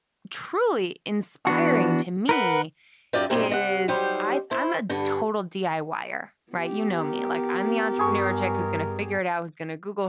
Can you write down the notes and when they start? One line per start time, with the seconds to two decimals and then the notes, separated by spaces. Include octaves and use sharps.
1.47 E3 B3 D4 F#4
2.29 A#4 B4 F#5
3.13 F#2 D#4 F4 G4 D5 E5
3.30 F#2 A#2 G3 A#3 C4 D#4
3.49 C3 D#5 F#5
3.88 F#3 G3 D#4 G4 C5
4.51 E4 C5
4.89 G2 D3
6.52 B3 G4
6.99 A#4
7.99 G2 G#4 C#6